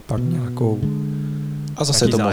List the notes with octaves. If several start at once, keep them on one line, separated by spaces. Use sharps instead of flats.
B2
D3 G#3
G#3